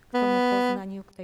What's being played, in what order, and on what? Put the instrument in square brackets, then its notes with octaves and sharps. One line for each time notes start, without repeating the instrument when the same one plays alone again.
[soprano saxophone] B3